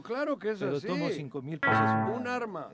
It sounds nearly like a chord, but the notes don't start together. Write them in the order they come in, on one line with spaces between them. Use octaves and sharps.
C#4 A2 A3